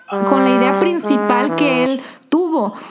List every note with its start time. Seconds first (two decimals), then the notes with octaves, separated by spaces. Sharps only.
0.13 G3
1.04 G#3
1.49 E3